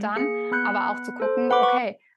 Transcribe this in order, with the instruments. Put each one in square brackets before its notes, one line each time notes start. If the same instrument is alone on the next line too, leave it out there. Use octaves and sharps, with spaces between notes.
[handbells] A#3 G#4 C#7
B3 B5 F#6 G6 C#7
A4 C5
B4 F#5 B5 D6
C#6